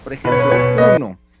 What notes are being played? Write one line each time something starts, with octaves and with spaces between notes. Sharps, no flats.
B2 B4
C#5
B4
B2 C#5
B3 D#5